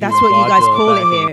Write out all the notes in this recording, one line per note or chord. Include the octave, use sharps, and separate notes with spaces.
C6
D6